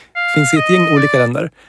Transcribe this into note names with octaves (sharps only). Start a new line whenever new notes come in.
F5
D#5
D5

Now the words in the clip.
Finns i ett gäng olika länder.